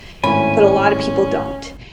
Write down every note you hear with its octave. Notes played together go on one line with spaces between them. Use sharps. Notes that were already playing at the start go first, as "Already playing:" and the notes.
G#1 A2 C#4 G#5 B5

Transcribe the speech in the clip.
but a lot of people don't.